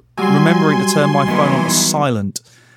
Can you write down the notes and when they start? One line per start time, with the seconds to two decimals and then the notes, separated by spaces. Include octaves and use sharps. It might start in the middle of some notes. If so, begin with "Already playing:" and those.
0.17 F#3 G3 G#5 C6
1.25 D#3 E3 B3